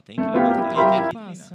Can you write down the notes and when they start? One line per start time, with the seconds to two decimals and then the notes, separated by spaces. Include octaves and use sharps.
0.18 A3
0.34 B3 E4 F4 G4
0.47 G4 A#4
0.58 E4
0.75 F4 G4 A#4 E5 B5 C6
0.97 E4